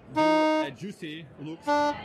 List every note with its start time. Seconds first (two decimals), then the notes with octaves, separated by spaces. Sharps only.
0.16 D#4
1.67 D4